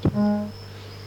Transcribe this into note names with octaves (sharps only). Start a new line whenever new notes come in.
G#3